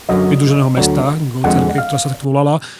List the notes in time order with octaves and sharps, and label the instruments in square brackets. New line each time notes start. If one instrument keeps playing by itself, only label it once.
[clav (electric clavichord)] F#2 D3 F#3 D#5
D2 D3 F#3
F2 D3 G#3 F#5
F5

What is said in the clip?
pridruženého mesta k ktorá sa takto volala,